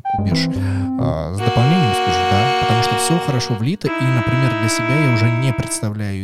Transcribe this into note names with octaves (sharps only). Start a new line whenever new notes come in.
G5
G2 G#3
E3 C4
G2
B2
A#3 F#4
D#4 E4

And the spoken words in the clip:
купишь э, с дополнением, скажу, да, потому что все хорошо влито, и, например, для себя я уже не представляю